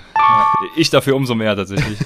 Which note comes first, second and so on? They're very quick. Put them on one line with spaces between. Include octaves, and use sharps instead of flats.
A5 D6 C#6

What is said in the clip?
ja, ich dafür umso mehr tatsächlich.